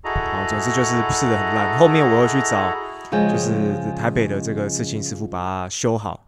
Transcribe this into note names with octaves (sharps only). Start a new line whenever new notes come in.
E4 F#4 G#4 A4 D#5 A#5
C#3 F3 G#3 G5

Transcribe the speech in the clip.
哦，总之就是刺的很烂。后面我又去找，就是台北的这个刺青师傅把它修好。